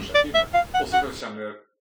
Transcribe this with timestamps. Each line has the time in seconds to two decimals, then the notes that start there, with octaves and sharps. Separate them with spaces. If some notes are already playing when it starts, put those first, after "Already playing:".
0.14 D5
0.34 E5
0.54 F5
0.74 F#5
0.93 F#5